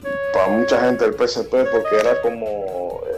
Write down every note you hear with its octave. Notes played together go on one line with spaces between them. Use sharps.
C#5
C#5
D#5
C#5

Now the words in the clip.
para mucha gente el PSP porque era como